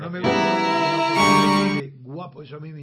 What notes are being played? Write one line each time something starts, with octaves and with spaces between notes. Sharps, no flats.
C#3 G3 B3 E4 A#5
D2 G3 G#3 C#6